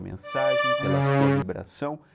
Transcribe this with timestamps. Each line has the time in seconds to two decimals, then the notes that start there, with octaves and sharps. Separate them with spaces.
0.23 D5
0.77 C#3